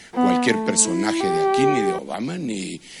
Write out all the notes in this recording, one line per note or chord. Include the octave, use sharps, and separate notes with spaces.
B3
A3
E4
G4